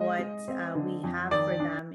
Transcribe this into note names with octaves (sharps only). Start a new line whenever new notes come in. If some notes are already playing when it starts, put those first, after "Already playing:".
Already playing: G#3 D#5
G#3
C4
D3
F2
D#3 D5
D4